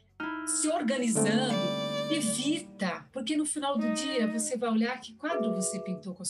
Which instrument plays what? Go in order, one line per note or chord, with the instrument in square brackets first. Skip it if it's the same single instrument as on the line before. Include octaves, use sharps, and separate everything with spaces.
[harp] D#4 E4 [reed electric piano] F6
[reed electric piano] D3 A3 C4 [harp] A#3
[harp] G3 [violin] D5
[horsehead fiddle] D#4 [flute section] D#5
[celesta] F#4 G#4 B4 E5 D6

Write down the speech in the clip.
se organizando. Evita, porque no final do dia você vai olhar que quadro você pintou com as